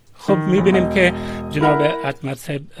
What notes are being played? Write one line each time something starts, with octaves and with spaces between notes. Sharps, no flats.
D#3
B1 E2
E1 D#5
E4 A#4 F#5 B5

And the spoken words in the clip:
خب می‌بینیم که جناب اتمر صاحب